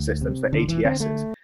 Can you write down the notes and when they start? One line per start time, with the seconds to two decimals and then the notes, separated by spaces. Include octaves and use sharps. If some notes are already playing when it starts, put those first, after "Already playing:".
Already playing: D2
0.21 C3
0.53 E1 D3
0.68 E3
0.84 D3 C4
1.00 A3